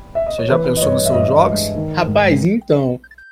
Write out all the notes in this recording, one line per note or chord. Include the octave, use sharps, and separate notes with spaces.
E5
D#5
C#5
E3 B4
D#5
G2 C#5
E5
G2 D#5
G#3
D#3
G#2